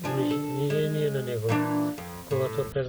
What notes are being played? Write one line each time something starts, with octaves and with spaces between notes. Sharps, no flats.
F3 D4 G#4
A4
G#3
A#2 E3 D4
F2
A2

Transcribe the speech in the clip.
унижение на него. Когато през